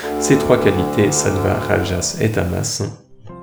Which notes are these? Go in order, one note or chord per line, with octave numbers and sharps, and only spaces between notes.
D2 D3